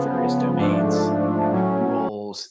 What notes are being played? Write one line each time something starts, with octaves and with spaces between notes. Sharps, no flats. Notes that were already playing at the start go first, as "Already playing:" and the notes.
Already playing: C#3 F3 B3
G#2 F3 A3 D4
A2 F#3 C#4